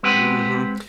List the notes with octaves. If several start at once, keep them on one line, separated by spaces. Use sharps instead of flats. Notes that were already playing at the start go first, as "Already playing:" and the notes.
G#3 C4 G4 B4 F#5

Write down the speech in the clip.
hmm